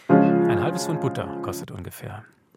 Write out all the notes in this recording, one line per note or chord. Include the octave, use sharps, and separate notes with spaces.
C#3 F3 G#3 C#4 F4